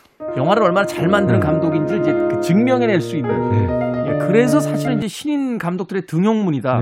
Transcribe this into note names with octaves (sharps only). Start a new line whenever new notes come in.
D#4
F4
D#4
F4
D#4
F4
D#4
F4
D#4
F#2 F4
D#4
F4
D#4
F#2 F4
D#4
F4
D#4
G#2 F4
D#4
F4
D#4
F4
D#4
A#2
G#4
B2 A#4
B2 D#5
F5
D#5
D3 D5
D#5
F5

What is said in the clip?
영화를 얼마나 잘 만드는 네. 감독인지를 이제 그 증명해낼 수 있는 네. 예, 그래서 사실은 이제 신인 감독들의 등용문이다.